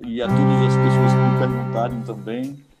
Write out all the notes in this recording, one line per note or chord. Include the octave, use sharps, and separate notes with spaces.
C3 G3